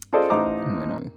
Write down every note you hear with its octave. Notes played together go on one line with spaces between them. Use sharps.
F4 G#4 A4 C5 D5 D#5
A1 D#4 C5 A#5 D6